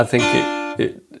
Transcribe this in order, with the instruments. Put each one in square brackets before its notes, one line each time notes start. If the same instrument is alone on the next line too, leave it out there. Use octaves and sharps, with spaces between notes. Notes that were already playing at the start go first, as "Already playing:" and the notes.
[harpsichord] D4 F4 A5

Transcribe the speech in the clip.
I, think it, it